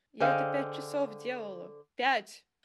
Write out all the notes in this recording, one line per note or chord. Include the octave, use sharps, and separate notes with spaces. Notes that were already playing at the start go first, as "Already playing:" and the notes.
D3 G#4 C5 D#5 F5 G5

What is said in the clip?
я это пять часов делала. Пять.